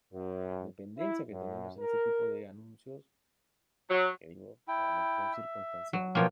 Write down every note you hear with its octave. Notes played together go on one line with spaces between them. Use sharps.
F#2
E4
F#2
A#4
F#3
E4 G5
E5
F#3
B2 F3 A#3 F4 C#5 G5